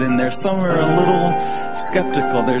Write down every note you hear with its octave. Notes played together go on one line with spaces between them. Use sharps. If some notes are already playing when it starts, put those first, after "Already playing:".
Already playing: C3 G3 D4 D6
F5
D3 G3 A#3 D#4 D#5
F5
G5
A5
G5
G5
F5
A5
A#2 G3 C4 A5
G5
G5
F5
A5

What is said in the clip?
in there. Some are a little skeptical. They're